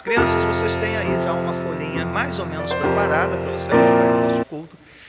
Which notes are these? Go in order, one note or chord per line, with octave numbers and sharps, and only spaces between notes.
A#4
F2 C3 F3 A4
F2 C3 F3
F2 C3 F3
D5
C5
F2 C3 F3 G4 A#4
A#2 F3 C4 E4 A#4 D5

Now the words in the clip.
Crianças, vocês têm aí já uma folhinha mais ou menos preparada para você acompanhar o nosso culto.